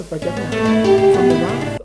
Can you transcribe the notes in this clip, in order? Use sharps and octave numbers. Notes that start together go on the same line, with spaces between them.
C#4
B3
A3
E4
G4
C#3
B3
E4
C#3
D4